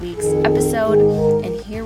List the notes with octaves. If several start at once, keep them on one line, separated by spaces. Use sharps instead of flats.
F2 D#3 G#4
G#2 D#3 G#4
A#4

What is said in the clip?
week's episode, and here